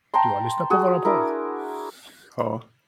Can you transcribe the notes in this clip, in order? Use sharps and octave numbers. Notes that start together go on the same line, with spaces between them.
G5 A5 A#5 C6
F#4 G#4
D4 E4 A#4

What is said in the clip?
du har lyssnat på våran podd. ja.